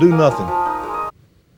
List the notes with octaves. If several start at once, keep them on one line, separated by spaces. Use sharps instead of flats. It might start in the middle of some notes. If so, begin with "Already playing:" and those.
Already playing: D#4 A#5
A#3 F5 G#5
F3
F3
D#4
G#3
D#5